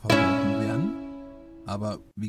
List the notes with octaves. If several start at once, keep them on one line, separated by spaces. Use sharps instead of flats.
C#4 E4